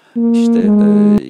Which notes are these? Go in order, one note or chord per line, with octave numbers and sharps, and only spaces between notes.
A#3
G#3